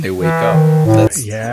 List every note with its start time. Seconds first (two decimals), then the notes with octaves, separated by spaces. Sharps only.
0.21 E3
0.53 D#3
0.85 A2